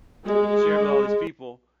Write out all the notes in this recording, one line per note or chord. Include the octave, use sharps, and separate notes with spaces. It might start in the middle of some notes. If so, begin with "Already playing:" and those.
G#3